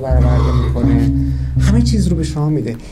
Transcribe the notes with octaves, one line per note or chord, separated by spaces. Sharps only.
C#2 C3
C#2 C3 C#4
C#2 C3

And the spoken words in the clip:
برآورده می‌کنه. همه چیز رو به شما میده.